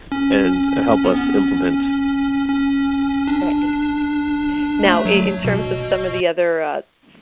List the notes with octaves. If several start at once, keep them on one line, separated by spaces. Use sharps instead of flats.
C#4
C#4
B3
C#4
C#4
D4
A3
F#3
B2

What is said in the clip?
and help us implement. Right. Now, in terms of some of the other uh,